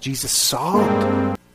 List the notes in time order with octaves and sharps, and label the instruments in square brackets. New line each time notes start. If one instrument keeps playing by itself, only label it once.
[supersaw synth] G2 C4 [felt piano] G#3 A#3